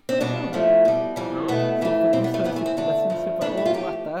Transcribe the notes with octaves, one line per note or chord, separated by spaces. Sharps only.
C4
B2 G3 D4
A2 F3 A3
B2 G3
F2 E3 G3
B2 A3 B3
F2 E3 A3
E2 B2 G3 C4
B3
A3
F2 E3 G3 B3
A3
C4
E2 D3 A3 D4
G2 F3 A3
F2 E3 A3 D4
E4
F4
A2 F3 A3 G4